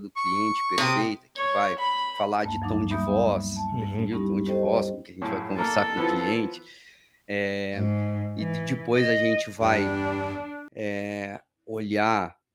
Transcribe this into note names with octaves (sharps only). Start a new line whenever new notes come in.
C#6
C3 G4 D#6
C#5
B5
D2 G2 A#3 A5
F3 F#3 D#4 D6
G3 A#3 B3 E5 D#6 G6
A5
G3 B3 C#4 D#4 E4 G4
C#4 G4 A4 C5 D#5 G5
A#1 F#2 A2
A#3 A4 A#5
E3 F3 B3
G#2
E3
D#5
G1 E2 G2 G3 D4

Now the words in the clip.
do cliente perfeita, que vai falar de tom de voz, uhum. o tom de voz com que a gente vai conversar com o cliente. É, e depois a gente vai é, olhar